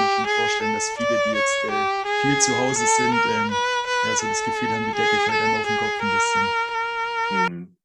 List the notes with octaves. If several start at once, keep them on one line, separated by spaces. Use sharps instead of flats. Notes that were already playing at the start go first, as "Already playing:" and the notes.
Already playing: G4
G#4
A4
D5
C#5
G4
G#4
A4
A#4
B4
B4
A4
G#4
A4
G#4
A#4
A#4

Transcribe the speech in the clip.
mir schon vorstellen, dass viele, die jetzt äh, viel zu Hause sind, ähm, ja, so das Gefühl haben, die Decke fällt einem auf den Kopf ein bisschen. Mhm.